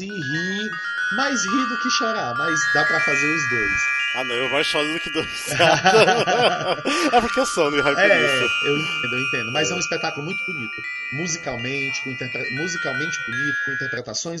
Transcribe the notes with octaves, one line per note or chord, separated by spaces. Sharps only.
F#6
G#6
A#6
A#6
F#6
D#6
F6
F#6
F6
D#6
F6
D6
D#6
F6
G#6
A#6
G#6
A#6
B6
D7
D#7
D7
D7
D7
D#7
F7
F#7
F7
F#7
D#7
F7
F7
F7
F7
D#7
F7
F#6
F#6
D#6
D6
F#6
F6
D#6
D6
D#6
F6
D#6
F6
D#6
D7
F#7
F7
D#7
D#7
F7
F7
D#7
D7
A#6
B6
D7
D#7
F7
D#7
D7
B6
B6
D7
A#6
F#6
F6
F#6
G#6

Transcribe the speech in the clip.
e rir. Mais rir do que chorar, mas dá para fazer os dois. Ah, não, eu mais choro do que dois. é porque eu sou no hype É, nisso. eu entendo, eu entendo. Mas é. É. um espetáculo muito bonito. Musicalmente, com interpre- musicalmente bonito, com interpretações